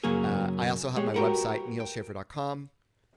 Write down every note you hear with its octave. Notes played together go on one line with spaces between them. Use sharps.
F#2 C#3 F#3 A#3 G#4
G#3 G4 G#4 C#5
F#4 G4 A#4 B4 F#5
G5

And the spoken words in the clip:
uh, I also have my website, nealschaffer.com.